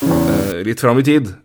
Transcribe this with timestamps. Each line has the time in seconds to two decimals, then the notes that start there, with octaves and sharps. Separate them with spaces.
0.02 C#3
0.06 E3
0.11 E2